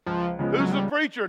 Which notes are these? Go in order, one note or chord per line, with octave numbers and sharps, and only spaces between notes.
C#2 F3
C#3 F3 G#3 B3
F#3
G3